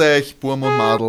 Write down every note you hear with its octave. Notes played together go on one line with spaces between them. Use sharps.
G#4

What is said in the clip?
euch, Burm und Madel